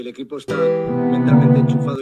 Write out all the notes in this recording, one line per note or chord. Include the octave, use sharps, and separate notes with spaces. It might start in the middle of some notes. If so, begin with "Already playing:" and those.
E3 G#3 G4
C3 B3
D3 A#3